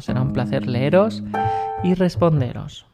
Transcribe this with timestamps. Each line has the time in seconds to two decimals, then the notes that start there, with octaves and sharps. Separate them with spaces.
0.08 G#2
1.34 A4 G5